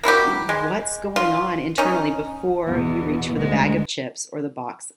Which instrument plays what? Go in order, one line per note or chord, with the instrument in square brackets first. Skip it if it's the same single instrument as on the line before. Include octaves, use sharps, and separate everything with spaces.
[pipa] A#3 E4 F#4 G4
G#3
F4
C#4 D#4
[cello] E2 B2
D2 G#3